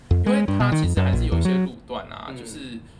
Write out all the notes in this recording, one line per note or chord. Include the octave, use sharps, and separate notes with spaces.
F2
G#3
G2
B2
D#3
F2
F#2
A#1
E2
F#3